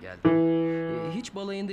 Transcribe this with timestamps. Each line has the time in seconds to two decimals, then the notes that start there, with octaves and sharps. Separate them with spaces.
0.25 E3